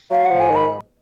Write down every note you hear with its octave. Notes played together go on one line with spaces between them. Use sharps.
F#3 F5
F3 F#5
G#5
D#3 B5